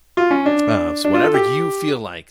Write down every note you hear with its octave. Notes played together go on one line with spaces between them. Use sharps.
F4
C#4
D4
D4
F4
A4
G4